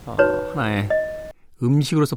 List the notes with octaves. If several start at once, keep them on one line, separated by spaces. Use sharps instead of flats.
D#4 F#4 B4 C#5
D#5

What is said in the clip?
어, 하나의 음식으로서